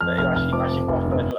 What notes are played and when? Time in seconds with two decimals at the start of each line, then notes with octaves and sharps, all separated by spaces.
0.01 F2 F6
0.18 F1 F6
0.36 F1 F6
0.53 F3 D6
0.71 F2
0.88 F1
1.05 G1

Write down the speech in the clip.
né? Eu acho, acho importante, eu